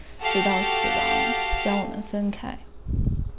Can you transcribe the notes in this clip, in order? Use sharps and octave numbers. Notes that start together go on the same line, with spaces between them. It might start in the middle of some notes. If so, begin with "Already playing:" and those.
F#4 G4 A4 F5 F#5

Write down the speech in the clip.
直到死亡将我们分开。